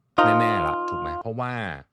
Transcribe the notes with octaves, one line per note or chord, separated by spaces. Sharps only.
F3 D#4 F4 A#4 D#5